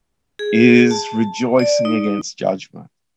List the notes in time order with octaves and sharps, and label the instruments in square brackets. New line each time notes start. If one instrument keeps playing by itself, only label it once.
[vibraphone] G#4
A5
D5
D#4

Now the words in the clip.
is rejoicing against judgment.